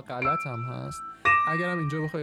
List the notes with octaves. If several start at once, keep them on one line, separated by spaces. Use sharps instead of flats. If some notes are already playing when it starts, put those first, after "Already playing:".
E6 D7
D6 A#6 D#7 E7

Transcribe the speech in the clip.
غلط هم هست. اگر هم اینجا بخوای